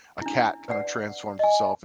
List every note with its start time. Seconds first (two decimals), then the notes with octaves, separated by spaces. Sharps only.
0.22 D4 E4
0.68 B4 D5 F#5
1.39 D#5 G#5